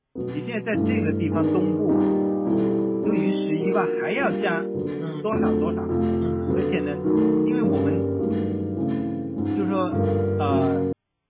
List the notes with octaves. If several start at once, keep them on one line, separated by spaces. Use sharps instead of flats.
B2 F#3 B3
G2 E3 A3
D#3 G#3 B3 D4
A#2 G3 B3 D#4 G4
B2 G3 C4 E4 A4
G3 C4 D#4
F3 A#3 D4 F#4 A#4
G3 A#3 D4 F4
D3 F#3 B3
F2 D3 F#3 A3 C4
F2 C3 F3 A3
D3 F#3 B3
D#3 F#3 A3
G2 D3 G3 A#3 C#4
G2 D#3 F#3 A3
C#3 E3 A3 C4
G#2 F3 G#3 C#4
G2 D3 F3 A#3
C#3 F#3 A#3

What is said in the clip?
你现在在这个地方东部嗯。都已经十一万，还要加嗯。多少多少？嗯。而且呢，因为我们就是说呃